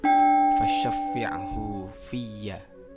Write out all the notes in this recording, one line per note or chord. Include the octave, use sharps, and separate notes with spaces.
D4 G5